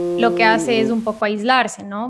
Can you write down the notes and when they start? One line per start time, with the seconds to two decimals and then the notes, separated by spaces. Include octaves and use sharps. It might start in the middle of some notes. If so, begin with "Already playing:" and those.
Already playing: F3
0.54 E3
0.65 C3
0.75 C3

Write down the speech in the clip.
lo que hace es un poco aislarse, ¿no?